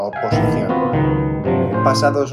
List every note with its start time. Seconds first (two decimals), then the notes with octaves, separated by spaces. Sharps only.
0.13 E5 F5 G5 G#5
0.32 A#1 A2 D#3 E3 B3
0.69 B3 C4 F4 F#4 B4
0.92 C#2 D#3 F#3 D#4 B4
1.44 G2 C3 F3 F#3
1.71 A2 C#4 C5